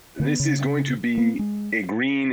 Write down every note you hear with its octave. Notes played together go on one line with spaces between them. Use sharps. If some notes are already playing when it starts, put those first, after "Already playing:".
D3 B3
C#3
A#3 B3
G#3